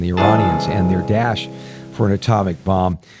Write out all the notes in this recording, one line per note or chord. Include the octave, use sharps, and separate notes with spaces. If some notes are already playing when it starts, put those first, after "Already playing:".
C2 E3 G#3 G#4 A5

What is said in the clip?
the Iranians and their dash for an atomic bomb,